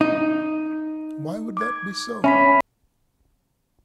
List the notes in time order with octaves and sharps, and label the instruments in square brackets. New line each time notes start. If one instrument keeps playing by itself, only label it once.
[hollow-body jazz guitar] D#4
[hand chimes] D6 G#6
[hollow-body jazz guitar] C#4 [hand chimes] E5 B5 B6